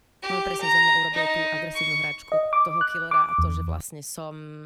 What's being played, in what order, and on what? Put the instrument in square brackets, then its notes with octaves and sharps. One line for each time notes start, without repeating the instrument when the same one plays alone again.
[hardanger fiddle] G4
A#5
D#4
C#6
[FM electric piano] D#5
D6
F#6
D6
E2